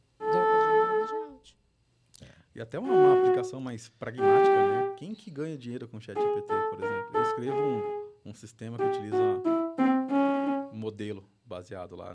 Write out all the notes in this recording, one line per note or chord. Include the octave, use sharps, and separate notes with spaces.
A4
F#4
G4
G#4
A4
A#4
A4
G#4
G4
F#4
E4
C4
C#4